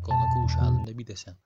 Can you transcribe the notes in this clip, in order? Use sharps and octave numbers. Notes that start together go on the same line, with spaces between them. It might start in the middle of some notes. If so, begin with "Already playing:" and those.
Already playing: F2
B2 A5
E2
E2
B2